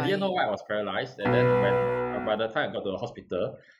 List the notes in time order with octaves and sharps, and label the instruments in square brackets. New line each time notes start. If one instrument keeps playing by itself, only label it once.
[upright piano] B1 [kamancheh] B4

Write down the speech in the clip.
I didn't know why I was paralyzed. And then when uh, by the time I got to the hospital,